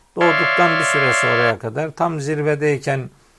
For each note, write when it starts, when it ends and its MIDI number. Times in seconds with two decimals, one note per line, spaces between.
0.21 1.50 73
0.21 1.50 74
0.21 1.50 76
0.21 1.50 77
0.21 1.50 84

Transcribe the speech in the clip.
doğduktan bir süre sonraya kadar tam zirvedeyken